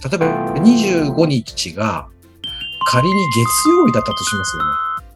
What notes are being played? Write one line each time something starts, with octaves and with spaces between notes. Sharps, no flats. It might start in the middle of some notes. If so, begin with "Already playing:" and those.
C2 E3 A3 B3 F4 G5
G7
F7
C6
C7
D#6
D#6
G7
F#6
E6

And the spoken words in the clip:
例えば25日が 仮に月曜日だったとしますよね。